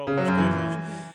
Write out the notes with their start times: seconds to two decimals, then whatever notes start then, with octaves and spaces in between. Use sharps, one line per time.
0.07 C#3
0.17 F#3
0.28 F#2
0.38 E3